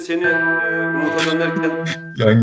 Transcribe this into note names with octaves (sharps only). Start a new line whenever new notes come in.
E3 G6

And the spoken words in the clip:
seni e, Umut'a dönerken Yan